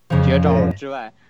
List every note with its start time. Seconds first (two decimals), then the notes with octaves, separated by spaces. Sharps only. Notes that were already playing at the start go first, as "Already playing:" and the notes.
0.10 F2 C#3 F3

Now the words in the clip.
绝招之外，